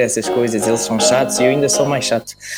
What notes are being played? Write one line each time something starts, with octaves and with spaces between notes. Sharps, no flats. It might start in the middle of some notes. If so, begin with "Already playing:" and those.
D#3 G#3 C#4 F#4
D#3 G#3 C#4 F#4
G#3 C4 F4 C5 D#5
G#3 C4 F4 C5 D#5
G#3 C4 F4 C5 D#5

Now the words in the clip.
essas coisas. Eles são chatos e eu ainda sou mais chato.